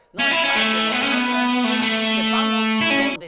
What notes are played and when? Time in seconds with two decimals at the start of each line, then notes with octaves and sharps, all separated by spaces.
0.19 C#4
0.31 E4
0.44 C#4
0.56 A3
0.92 B3
1.02 C#4
1.12 B3
1.65 A3
1.82 A3
2.81 E4
2.90 C#4